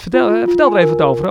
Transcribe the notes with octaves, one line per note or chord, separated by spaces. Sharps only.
F4
F4
F4
G#5
A#4
A#4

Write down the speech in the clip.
Vertel, uh, vertel er even wat over.